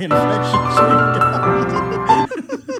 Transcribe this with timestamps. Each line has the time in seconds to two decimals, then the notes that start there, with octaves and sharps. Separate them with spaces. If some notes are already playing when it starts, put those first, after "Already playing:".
0.11 B2 B3 D4 E6
0.54 C6
0.65 D6
0.77 B2 A3 D4 E6
0.91 E6
0.99 F6
1.21 E6
1.43 C2 C3 F3 C4 D6
1.76 C6
2.09 C3 A5